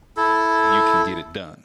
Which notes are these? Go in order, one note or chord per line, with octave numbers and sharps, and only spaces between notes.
E4 A4